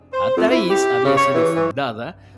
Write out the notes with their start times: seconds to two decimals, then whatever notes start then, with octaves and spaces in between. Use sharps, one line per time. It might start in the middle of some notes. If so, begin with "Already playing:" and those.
0.13 C5
0.36 F2
0.50 E4
0.70 G4
1.05 C#3
1.16 C#5
1.33 E3
1.54 E3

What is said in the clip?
Ataís había sido fundada